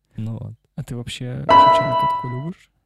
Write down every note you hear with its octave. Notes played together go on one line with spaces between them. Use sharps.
E5 B5